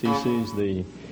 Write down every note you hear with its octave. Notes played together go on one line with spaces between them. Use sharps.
C#3